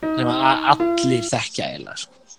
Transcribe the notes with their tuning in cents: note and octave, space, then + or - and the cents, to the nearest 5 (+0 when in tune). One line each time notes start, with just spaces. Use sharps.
D#4 +25
F4 -45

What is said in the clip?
sem að allir þekkja eiginlega sko.